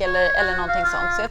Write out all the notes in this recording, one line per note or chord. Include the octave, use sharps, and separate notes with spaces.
C#5
F#4
F5
F4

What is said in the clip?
eller, eller någonting sånt. Så jag